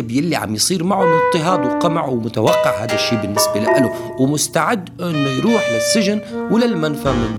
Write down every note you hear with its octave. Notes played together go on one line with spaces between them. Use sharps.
B4
D4
B4 D#5 A5 B5
D#4 G4 G#4 A#4
E4 G#4 D#5 B5 D6
F4 F#4 E5 A5 B5
D#5
D5
A#3 A#4
G1 F2 G#2 G4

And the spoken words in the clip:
باللي عم يصير معه من اضطهاد وقمع ومتوقع هذا الشيء بالنسبة له ومستعد أنه يروح للسجن وللمنفى من